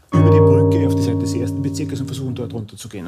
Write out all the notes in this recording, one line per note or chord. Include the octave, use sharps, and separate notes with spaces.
G2 D#3 C#4 C#6